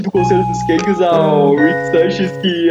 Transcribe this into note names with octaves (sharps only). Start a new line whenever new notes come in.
B1 G#5
G#4
D#3 G3
C#3 B4 A#6